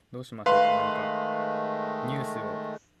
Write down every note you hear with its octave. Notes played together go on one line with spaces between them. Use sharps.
D#3 G#3 A3 B4 F5 C6